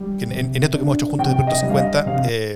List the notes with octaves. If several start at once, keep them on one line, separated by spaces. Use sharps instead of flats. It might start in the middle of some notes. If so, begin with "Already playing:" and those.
Already playing: G3
C3
D4
C3 G5
D#5
G3
F5
D#5
C3 F5